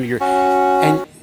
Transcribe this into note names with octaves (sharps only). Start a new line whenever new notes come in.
C#4 F#4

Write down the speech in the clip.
know, you're, and